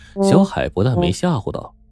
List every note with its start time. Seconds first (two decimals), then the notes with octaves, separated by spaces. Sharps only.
0.18 G3
0.94 F3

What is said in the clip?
小海不但没吓唬到，